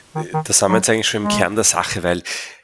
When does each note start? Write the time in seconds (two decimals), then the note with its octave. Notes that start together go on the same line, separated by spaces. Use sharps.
0.15 D#3
0.34 D#3
0.69 F#3
1.23 G#3